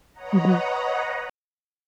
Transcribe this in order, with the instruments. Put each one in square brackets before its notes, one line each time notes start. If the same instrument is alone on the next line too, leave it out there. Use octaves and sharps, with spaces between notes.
[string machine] B4 C#5 D#5 F#5 A#5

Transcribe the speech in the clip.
Mhm.